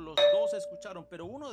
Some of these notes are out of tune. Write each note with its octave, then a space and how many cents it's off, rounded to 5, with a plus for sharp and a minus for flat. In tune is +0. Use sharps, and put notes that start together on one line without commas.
D5 -10